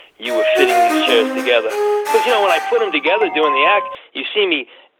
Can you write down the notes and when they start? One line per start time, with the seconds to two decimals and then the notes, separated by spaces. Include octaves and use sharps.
0.27 D#5
0.55 F#4
0.68 F5
0.89 D#4
1.06 C4
1.37 C5
1.69 G#4
2.07 A5
2.28 G5
2.47 G5
2.78 D6
3.07 A#5
3.21 F#5
3.43 C6
3.66 C#5